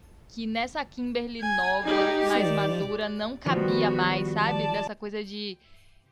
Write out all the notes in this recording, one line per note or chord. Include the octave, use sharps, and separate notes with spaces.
G#5
D#4 G4
D5
D#3 F3 G3 B3 F#4
D5 A5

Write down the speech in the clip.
Que nessa Kimberly nova, mais Sim. madura, não cabia mais, sabe? Dessa coisa de